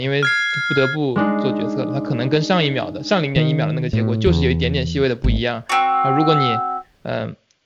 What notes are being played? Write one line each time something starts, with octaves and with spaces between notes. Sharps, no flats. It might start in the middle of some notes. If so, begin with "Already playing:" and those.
F6 G#6 C7
G#3 D4 D#4
D#3
A2
E2
G#1
C4 F#4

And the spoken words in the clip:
因为不得不做决策了，它可能跟上一秒的上零点一秒的那个结果就是有一点点细微的不一样啊。如果你嗯。